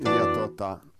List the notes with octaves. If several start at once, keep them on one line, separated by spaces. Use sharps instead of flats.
E3 B3 D4 F#4 D5